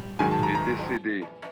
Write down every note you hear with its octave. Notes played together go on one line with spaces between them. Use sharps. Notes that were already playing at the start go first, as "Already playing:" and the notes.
G#2 D#3 F#3 G#5
A5
A#5
A#5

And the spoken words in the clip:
est décédé